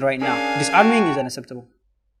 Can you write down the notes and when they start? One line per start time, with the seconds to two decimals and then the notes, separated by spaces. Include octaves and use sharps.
0.22 C#4 D4 G#4 A#4 F5 G#5
0.75 F#4 G5 A5 C#6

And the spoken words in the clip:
right now. Disarming is unacceptable.